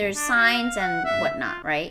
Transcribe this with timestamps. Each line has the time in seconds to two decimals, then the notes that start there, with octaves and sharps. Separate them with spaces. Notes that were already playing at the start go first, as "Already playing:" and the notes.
0.16 D4
0.36 F#4
0.53 F5
0.80 F#5
1.05 E5
1.43 F4